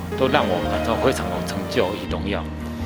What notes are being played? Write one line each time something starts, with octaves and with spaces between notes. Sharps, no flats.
G#3 G#4
G2 D5
C5
D#3
F5
D2 D#5
C3
D#5
F5
D2
G3 D#5
D2 D5
D5
C3 C5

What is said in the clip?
都让我感到非常有成就与荣耀。